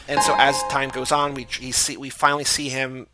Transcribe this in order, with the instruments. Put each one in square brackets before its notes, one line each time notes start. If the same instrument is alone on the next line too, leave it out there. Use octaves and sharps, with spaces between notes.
[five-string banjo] C5 G#5 A#5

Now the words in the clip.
And so as time goes on, we he see, we finally see him.